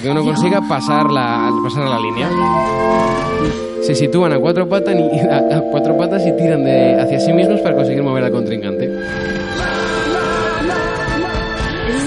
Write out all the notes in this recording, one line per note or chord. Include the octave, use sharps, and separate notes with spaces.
A3 G5 A#5
D4
A3
A3
D6
D4 C6 E6
A3
F4
F4
A3 D6
C6
C4 A#5 D6
F4
A3
C6
A3 G5 A#5
E5 G5
A3
A4
F4 A4
C4
A#3
A#3
F4 A4 C5
A#3 A4 C5
A#3 A4 C5
F4
A#3
F4
E4 A#4 D5
A#3 D5 F5
A#3 E5 G5
E4
E4
E4
A#3 C5 E5
A#4 D5
E4
A4 C5
G3 A#4 D5
C5 E5
E4
D5 F5
G3 C5 E5
G3
G3
E4
D5
G3 A4 C5
G3
D4
F4
G3
G3
F4
G3